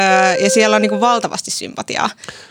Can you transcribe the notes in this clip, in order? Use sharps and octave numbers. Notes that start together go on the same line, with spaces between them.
C5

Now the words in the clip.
ja siellä on niin kuin valtavasti sympatiaa.